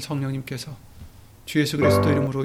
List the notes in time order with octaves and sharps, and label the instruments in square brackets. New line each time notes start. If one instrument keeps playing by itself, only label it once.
[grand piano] G1 C#6 [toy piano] G4 B4 D5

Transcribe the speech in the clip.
성령님께서 주 예수 그리스도 이름으로